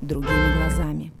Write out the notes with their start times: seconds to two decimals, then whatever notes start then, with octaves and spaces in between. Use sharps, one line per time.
0.22 B1 E2 A4 C5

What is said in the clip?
другими глазами.